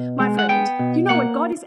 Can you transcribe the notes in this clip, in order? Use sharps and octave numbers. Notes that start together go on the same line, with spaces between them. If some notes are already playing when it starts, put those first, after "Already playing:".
Already playing: B2
G#3
F#5
B3 G5
B2
A#3 F#5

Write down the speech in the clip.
My friend, you know what? God is